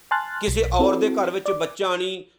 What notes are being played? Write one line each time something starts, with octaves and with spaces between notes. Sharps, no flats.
G#5 A5 C6 F6 F#6 A6
B1
C4 E4 F#4 A4
D5 D6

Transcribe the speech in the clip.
ਕਿਸੇ ਔਰ ਦੇ ਘਰ ਵਿੱਚ ਬੱਚਾ ਨਹੀਂ